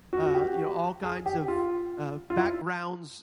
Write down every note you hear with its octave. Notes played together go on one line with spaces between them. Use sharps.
F#4
F#4
G4
G#4
G4
F4
F4
E4